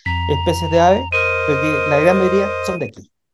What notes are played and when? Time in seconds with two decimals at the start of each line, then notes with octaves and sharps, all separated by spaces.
0.06 F2 A#5 B6
1.12 A#4 C5 D#5 D#7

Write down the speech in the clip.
especies de aves, pero que la gran mayoría son de aquí.